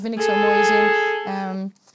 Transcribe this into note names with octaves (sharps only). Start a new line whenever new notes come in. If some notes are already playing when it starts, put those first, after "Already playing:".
G#4 A4